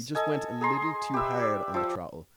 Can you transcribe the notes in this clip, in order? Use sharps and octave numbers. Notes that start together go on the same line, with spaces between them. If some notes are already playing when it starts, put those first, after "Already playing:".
A4 D#5 G#5
G#4 A#5 C6
G4 B4 E5 E6
D5
F3 E6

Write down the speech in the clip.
He just went a little too hard on the throttle.